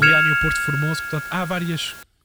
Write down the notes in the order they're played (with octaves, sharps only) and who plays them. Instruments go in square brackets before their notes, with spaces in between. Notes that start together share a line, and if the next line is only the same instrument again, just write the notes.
[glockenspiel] F6 G#6 C#7 E7 F7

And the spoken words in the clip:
Goiânia e o Porto Formoso. Portanto, há várias